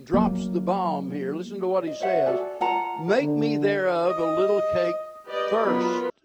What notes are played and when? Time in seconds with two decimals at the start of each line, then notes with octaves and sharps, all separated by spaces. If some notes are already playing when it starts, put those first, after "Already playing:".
0.14 F#3 A#3
1.87 D#5
2.00 C5 C#5 E5 F#5
2.26 F#4 A4 D5 G#5
2.61 F4 F#5 A5 A#5
3.22 D3
4.09 D#5
5.26 G4 B4 D5 D#5
5.64 F#3 B3 F4 A#4 B5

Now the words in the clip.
drops the bomb here, listen to what he says. Make me thereof a little cake first